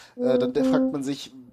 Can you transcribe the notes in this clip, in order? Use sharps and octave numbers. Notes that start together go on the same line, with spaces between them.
B3
C4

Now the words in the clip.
Äh, dann fragt man sich,